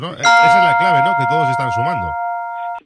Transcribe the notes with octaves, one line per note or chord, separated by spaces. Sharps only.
F5 A#5 F6 C7